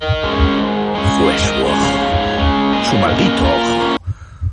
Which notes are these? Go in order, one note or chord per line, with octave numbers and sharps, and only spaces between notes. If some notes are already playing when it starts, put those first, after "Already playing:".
Already playing: A#4 D#5
G#3 C#4
G#2
G#3 C#4
F5
G#2 A#4 D#5
A#4 D#5
G#3 C#4
C#5 F5
G#2
G#3 C#4
A#2 D#5 G#5
C#5 F5
A#3 C#4 A#4 D#5
A#4 D#5
A#2 F4 A#4
A#3 C#4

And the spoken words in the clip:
Fue su ojo, su maldito ojo.